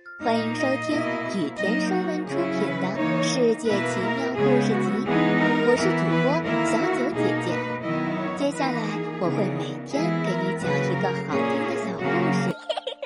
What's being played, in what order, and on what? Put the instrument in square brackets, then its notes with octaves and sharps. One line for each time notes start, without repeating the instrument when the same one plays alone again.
[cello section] A#2 A#3 D#4
D#5
B2 A#3 E4
F#3 A#3 D#4 D#5
F#4
C#3 F#3 C#4 E4 G#4
B4
E3 A#3 D#4 C#5
B2 A#3 E4 B4
A#4
C#3 G#3 B3 G#4
F#4
E3 G#3 B3 D#4 G#4
A#4
E3 B3 E4
B4
D#3 A#3 E4 A#4
F#4
B2 A#3 D#4 G#4
B4
D#3 F#3 B3 E4 D#5
C#5
E3 A#3 D#4 B4
G#4
C#3 E3 B3 D#4
E3 G#3 B3 E4 G#4
A#4
C#3 F#3 A#3 B4
A#4
A#2 A#3 C#4 G#4
C#3 F#3 A#3 F#4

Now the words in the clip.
欢迎收听雨田声文出品的《世界奇妙故事集》，我是主播小九姐姐。接下来我会每天给你讲一个好听的小故事。